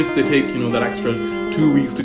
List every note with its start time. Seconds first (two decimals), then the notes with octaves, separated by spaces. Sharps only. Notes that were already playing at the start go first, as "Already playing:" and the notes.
Already playing: F4
0.09 D#4
0.24 G3
0.70 G#3 G4
1.01 F4
1.31 G3
1.47 G#3
1.62 B3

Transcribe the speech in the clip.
if they take you know that extra two weeks to